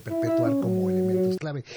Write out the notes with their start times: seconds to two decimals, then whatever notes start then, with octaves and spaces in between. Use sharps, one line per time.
0.10 E4
0.26 E4
0.44 C#4
0.62 F#3
1.13 F#3